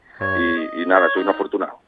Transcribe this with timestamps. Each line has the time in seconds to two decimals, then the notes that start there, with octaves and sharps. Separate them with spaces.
0.21 C#5
0.57 D#5
0.93 C#5
1.16 D#4